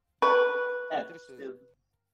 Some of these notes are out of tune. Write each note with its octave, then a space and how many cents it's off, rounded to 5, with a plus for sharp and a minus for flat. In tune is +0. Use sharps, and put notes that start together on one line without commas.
B4 -5 C#6 +15